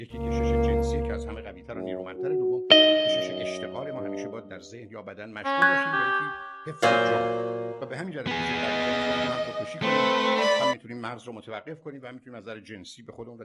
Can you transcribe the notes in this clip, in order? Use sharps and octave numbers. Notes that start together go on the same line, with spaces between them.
C#2 A#3
F#2
F#4
D#4 D#5
F#2
G2
C#4
C#6 F#6 G#6
G4
A#2 F#3 A#3 C5 G#5
B3 G#4
D#5
A3 C4 B4
D5 B5